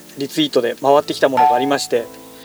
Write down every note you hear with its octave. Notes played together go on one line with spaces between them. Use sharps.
F#5 A5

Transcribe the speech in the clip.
リツイートで回ってきたものがありまして、